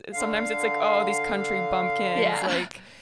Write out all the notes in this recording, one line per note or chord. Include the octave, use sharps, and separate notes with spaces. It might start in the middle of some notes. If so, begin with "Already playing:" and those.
D3 F5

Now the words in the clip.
sometimes it's like oh these country bumpkins, Yeah. like